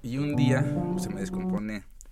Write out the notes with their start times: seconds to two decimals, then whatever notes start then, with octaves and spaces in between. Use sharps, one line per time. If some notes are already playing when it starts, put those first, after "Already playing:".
0.19 D3
0.33 B2
0.48 D3
0.62 D3
0.76 F3
0.90 F#3
1.05 F#3
1.33 F#3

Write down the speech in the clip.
y un día pues, se me descompone